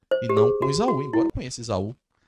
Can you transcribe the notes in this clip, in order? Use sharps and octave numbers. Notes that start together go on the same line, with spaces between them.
C5
G4
G#4
F#4
F#4
E4